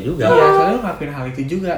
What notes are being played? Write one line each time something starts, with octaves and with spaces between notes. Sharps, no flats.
E5
B4
A#4
G4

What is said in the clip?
juga Iya, soalnya lu ngelakuin hal itu juga.